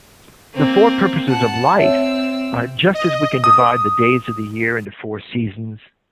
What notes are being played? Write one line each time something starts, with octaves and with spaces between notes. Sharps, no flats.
A#3 C4
F#5 A5
C4 C#5 E5 E6
D#5
D#6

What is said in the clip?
the four purposes of life, uh, just as we can divide the days of the year into four seasons,